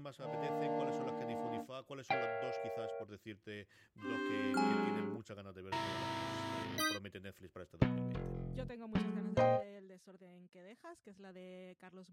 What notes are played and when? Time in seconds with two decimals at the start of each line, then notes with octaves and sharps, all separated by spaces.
0.20 D#3 A#3 D4
2.10 A#4 C#5 E5 F5 G5
4.02 C4 D4 G4 C5
4.54 F#3 G#3 G#5 F6
5.72 G#2 C3 E4 A#5
6.78 D#4 D#6 G6 B6
7.81 B2 F#3 B3
8.14 F1
8.95 F#3 G#3 A3
9.37 A#2 C5 D#5 G5